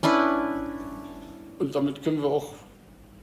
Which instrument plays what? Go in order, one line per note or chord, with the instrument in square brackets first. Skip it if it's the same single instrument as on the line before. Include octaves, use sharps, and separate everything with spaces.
[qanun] C#4 D4 E4 B4